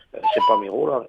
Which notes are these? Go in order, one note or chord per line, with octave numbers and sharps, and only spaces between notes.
A5
D#5
B5